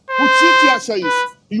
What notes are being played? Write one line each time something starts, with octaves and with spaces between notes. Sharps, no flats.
C5
B4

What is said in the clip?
O Tite acha isso. E